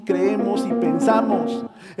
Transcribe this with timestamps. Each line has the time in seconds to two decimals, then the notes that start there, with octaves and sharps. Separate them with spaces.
0.09 C#4
0.24 C4
0.39 A#3
0.55 C4
0.70 A#3
0.85 C4
0.94 C#4
1.02 C4
1.10 C#4
1.18 C4
1.31 A#3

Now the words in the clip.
creemos y pensamos.